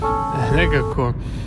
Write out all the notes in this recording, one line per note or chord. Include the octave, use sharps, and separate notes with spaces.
C#4 A4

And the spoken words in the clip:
e, nekako